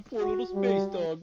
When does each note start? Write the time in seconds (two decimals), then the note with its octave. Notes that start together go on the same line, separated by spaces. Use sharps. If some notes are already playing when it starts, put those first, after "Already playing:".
0.20 F#4
0.54 G3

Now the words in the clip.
poor little space dog